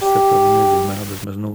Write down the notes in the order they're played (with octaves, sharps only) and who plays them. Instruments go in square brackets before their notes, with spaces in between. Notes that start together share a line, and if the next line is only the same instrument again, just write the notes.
[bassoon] G4